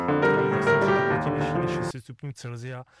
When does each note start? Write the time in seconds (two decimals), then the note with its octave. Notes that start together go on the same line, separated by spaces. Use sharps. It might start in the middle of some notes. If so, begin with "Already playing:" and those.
Already playing: F2
0.08 D3
0.22 G3 A#4
0.37 G3
0.52 A2
0.66 A2 A#4
0.81 G3
0.88 G4
0.96 G3
1.10 D#2
1.26 D3
1.40 D#2
1.55 F3